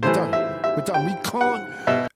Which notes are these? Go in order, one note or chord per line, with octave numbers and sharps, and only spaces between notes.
A2 E3 C5
E5
E5
G5
F#5
B2 E5